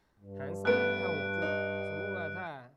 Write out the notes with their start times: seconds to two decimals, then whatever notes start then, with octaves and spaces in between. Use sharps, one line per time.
0.20 G2
0.65 A3 B3 F#6 D7
1.42 D#4